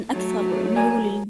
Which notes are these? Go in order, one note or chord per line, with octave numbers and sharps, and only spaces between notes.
F#3 A3
A#4 D5 G#5